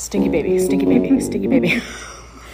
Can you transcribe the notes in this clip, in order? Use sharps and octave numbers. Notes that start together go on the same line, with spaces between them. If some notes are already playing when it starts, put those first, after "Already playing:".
C#2
F#3
C#3
F#2
G1
A#2